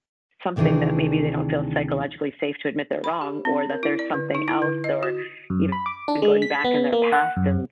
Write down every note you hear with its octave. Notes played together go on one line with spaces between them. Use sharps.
D2 C3 D#3 E3 D4 G#4
B5
G4
C4
A#4
E4
D5
D3
D#4
E4
D3
D#5
F#4
F#2
B5
D6
D4
G#3
B6
B3
A#3
F#5
F#2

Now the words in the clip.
something that maybe they don't feel psychologically safe to admit they're wrong, or that there's something else, or even going back in their past and